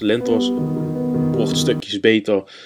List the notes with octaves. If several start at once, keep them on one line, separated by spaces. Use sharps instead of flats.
B3
G3
D#3
D#3
B3
D#3
G3
D#3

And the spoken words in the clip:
Lintos wordt stukjes beter.